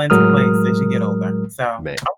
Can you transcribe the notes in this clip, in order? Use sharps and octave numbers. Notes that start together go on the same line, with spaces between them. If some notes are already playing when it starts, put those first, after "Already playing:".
A2 F#3 G#3 A#4 D#6 F6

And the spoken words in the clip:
into place as you get older. So, Man.